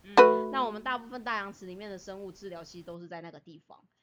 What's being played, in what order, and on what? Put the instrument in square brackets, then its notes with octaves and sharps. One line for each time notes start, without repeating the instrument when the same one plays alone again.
[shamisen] A3 F#4 B4